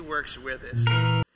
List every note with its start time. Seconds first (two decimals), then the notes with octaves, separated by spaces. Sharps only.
0.73 A#2
0.87 E3 A#4